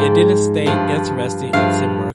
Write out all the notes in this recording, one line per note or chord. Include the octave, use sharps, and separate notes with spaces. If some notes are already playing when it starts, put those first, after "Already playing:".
Already playing: G#2 F3 G5
G2 F3
G2 F3 F5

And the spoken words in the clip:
It didn't stay interesting until Mortal